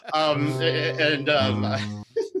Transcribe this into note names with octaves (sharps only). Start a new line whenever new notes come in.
C3
G#2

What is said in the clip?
Um, and um,